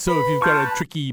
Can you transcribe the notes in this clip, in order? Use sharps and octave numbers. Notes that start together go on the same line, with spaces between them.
B4 B5
F4 A5 C#6 G6
B4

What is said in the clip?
So if you've got a tricky